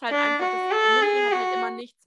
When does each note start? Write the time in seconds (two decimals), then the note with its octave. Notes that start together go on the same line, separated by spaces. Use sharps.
0.11 D4
0.42 F#4
0.71 A4
1.02 G#4
1.32 F#4